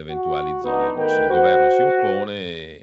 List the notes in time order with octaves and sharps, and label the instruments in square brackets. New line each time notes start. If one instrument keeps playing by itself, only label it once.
[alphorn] F#4
[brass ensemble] E3 D4 D#4 [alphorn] B3
[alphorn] D#3 [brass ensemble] A3 B4 G5
[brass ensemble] F#4 [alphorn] C5